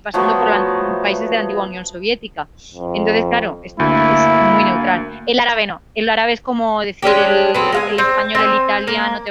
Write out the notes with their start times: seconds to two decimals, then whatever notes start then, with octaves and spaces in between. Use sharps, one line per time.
0.14 F3 F#3 A3 B3
2.74 F2
3.80 D2 A#3 E4
7.03 G#3 C#4 D4 G4
7.54 B3 C4 A4
7.72 G#3 F5 G#5
7.98 C4
8.35 C4 G#5
8.87 A#3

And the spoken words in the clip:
pasando por países de la antigua Unión Soviética. Entonces, claro, es, muy neutral. El árabe no, el árabe es como decir el, español, el italiano, te